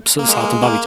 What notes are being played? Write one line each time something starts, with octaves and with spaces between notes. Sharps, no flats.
A#3
G#3
A#3
G#3
A#3